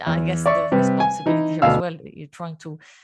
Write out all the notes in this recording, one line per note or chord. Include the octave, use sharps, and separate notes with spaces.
E2
D5 E5 C#6
C3 G3 B4
G#5
E3 D#4 E4
D2 B2 F5 E6